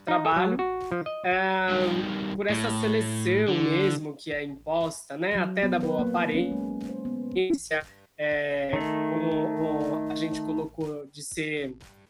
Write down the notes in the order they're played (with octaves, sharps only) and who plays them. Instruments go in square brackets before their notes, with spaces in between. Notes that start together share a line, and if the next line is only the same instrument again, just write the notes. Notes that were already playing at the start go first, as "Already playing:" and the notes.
[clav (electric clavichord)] D#4
A4
F#3
F#4
F3
D#5
[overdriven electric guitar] G2 D#3
A2
D3
[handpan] F#3
B3
B4
A#3
C#4
G#3
C5
B3
[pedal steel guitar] D#3 A3